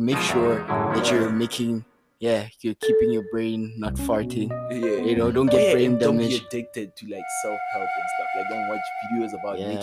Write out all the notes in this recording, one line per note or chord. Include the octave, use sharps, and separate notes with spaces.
B2 F3 G#3 D#4 F4 G#4
E2 F#3 D5 E5 F5 A#5
G#3 D#4
F#2 A2 D3 F#3 G#3 E4
F3 B3 C#4 E4 F#4 D5
A#3 B3 C#4 D4 A#4
A4
C2
C#4
B2
D#5
C5
B3
F2
D5
F5 F#5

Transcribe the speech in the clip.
make sure that Yeah. you're making yeah, you're keeping your brain not farting. Yeah. You know, don't Oh, get yeah, brain and don't be addicted to like self help and stuff. Like, don't watch videos about making